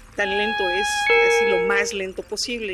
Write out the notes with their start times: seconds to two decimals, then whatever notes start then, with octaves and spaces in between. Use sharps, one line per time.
0.23 G#5
1.07 A#4 C#7